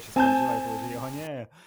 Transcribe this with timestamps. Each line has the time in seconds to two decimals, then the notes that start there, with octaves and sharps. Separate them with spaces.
0.16 C4 G#5 A5 G6